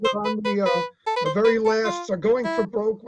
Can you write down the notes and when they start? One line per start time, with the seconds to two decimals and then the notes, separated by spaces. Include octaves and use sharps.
0.05 C5
0.25 B4
0.45 B4
0.66 B4
1.07 A4
1.16 B4
1.25 C5
1.45 B4
1.65 A4
1.85 F4
2.45 E4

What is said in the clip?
are on the uh, the very last uh, going for broke